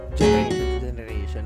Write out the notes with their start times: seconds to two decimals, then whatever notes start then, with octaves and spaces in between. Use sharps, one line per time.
0.21 G#2 F#3 A3 D#4 G#4
0.50 F#4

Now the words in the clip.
generation to generation.